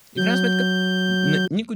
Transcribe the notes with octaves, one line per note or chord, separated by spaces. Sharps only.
F#3 G6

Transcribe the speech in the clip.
И в крайна сметка, никой